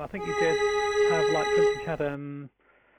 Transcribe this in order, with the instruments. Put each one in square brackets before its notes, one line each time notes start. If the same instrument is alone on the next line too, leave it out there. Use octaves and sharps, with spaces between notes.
[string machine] G#4 B6